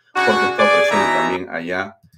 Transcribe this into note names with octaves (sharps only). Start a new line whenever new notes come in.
C#3 D4 F#4
G#4 D5
B2 E3 D#4 E5 A#5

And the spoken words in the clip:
Jorge ha estado presente también allá